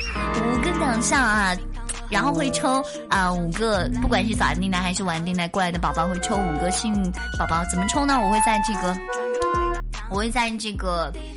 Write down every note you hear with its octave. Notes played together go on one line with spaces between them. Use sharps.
E3 G#3 A#3 D4
E3
D5
A1 B3
C5
D#3 C4 E4 A4 F#5
F#6
F5
B5
A5
F#4
B4
F4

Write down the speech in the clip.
五个奖项啊，然后会抽啊五个，不管是早安订单还是晚安订单过来的宝宝，会抽五个幸运宝宝。怎么抽呢？我会在这个。我会在这个